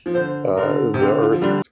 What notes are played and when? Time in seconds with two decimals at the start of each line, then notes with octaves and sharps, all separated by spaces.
0.06 F3
0.14 D3 C5
0.56 D3 A#4
0.94 C3
1.00 D3 G4
1.20 F4
1.32 F3
1.42 D3 G3 D4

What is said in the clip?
uh, the Earth